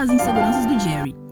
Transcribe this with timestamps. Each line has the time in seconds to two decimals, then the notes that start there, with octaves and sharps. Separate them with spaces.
0.09 D5
0.19 G2 F3 F5
0.28 G5
0.36 F5
0.41 A5
0.45 G5